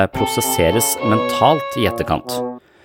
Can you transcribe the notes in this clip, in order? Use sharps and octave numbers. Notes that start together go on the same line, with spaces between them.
C3 A4
C3
C#3
B2 C#5
A#2
B2